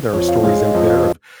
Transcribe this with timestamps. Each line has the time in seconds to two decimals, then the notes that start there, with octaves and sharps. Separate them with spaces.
0.13 F2 C#5
0.29 F5
0.44 G#3 F5
0.60 D#5
0.74 F2 D#5
0.90 F5